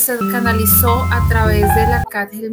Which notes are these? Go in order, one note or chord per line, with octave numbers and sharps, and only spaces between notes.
G3 E6
F2 E6
F2
C6
F2
C#2
F3
G5
C#2 G#5